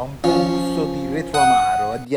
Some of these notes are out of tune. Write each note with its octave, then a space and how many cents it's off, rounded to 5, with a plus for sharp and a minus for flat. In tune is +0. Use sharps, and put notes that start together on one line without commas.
F3 +0 C#4 +0
F#5 +0 D#6 +0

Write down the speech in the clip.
un po' gusto di retro amaro, di